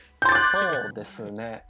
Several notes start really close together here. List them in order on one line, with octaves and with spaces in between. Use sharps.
G6 C6 A6 D6 F#6